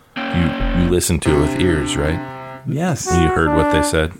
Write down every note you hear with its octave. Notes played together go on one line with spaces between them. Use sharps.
A#3 C#4 G5
E1
C3 D4
F#4
D4